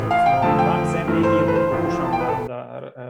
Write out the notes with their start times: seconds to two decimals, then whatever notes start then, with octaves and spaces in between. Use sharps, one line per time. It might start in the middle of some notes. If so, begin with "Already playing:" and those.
Already playing: A1 A2 E3
0.11 F5
0.26 G5
0.42 F2 D3 F3 A3 A5
0.59 G5
1.07 G1 G2 E3 A3
1.23 C5
1.40 C5
1.48 B4
1.56 C5
1.72 A1 A2 F3
2.05 A5
2.13 G5
2.20 B4
2.29 A4